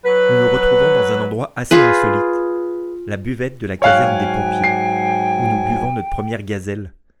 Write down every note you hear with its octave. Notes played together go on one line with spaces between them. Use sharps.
F#3 B4
F4 G#4 B4
G#2 F#3 C#5 F5 G5 G#5 F#6
C7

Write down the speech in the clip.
nous nous retrouvons dans un endroit assez insolite, la buvette de la caserne des pompiers, où nous buvons notre première gazelle,